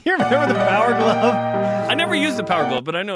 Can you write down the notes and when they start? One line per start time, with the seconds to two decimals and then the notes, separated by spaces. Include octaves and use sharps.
0.20 A#2 D5 F#5
0.47 G3
0.55 D#5
0.60 D5 F#5
0.73 A#2
0.92 F#5
1.00 A#3 D#5 G5
1.27 A#2
1.54 G3
1.80 A2
2.07 G3
2.33 A2
2.51 G5
2.60 A#3 D5 F#5